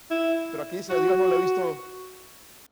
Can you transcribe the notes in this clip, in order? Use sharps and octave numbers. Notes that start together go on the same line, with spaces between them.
E4
F#4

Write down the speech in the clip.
pero aquí dice a Dios no le ha visto